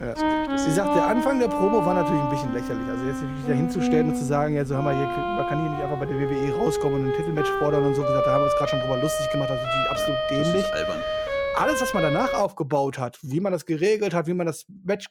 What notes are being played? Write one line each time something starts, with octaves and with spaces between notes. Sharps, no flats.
D#4
C#4
D4
D#4
D4
C4
B3
B3
F4
F#4
G#4
G#4
G4
G#4
D5
D#5
E5
D#5
D#5
C#5
C5
C#5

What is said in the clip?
Ja. So will ich das. Ich sag, der Anfang der Promo war natürlich ein bisschen lächerlich. Also jetzt natürlich da hinzustellen und zu sagen, ja, so haben wir hier, man kann hier nicht einfach bei der WWE rauskommen und ein Titelmatch fordern und so. Wie gesagt, da haben wir uns gerade schon drüber lustig gemacht. Das ist natürlich absolut ja, dämlich. Das ist albern alles, was man danach aufgebaut hat, wie man das geregelt hat, wie man das Match